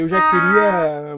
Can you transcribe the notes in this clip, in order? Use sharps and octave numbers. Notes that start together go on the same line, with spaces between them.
D#4
C#4
D#4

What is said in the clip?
eu já queria,